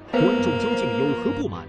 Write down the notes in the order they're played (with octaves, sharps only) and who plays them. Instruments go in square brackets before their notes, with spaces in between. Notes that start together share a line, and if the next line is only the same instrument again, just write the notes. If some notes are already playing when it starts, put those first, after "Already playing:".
[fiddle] A#3 [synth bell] B3 B4 C5